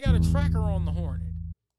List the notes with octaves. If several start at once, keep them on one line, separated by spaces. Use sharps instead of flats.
G#1 E2